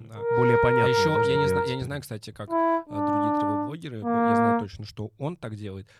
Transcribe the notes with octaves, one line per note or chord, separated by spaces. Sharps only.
A#4
E4
D4
A#3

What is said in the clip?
Да. Более А понятно. еще я не, знаю, я не знаю, кстати, как а, другие тревел-блогеры. Я знаю точно, что он так делает.